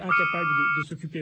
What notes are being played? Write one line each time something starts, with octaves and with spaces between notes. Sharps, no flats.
D6 D#6 F6 C#7 D#7